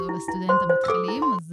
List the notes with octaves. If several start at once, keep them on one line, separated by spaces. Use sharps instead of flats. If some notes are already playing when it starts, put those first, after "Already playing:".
Already playing: G4
E4
E4
C5 C6
C5
E6
A4 D6
E4
C6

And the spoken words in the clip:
או לסטודנט המתחילים, אז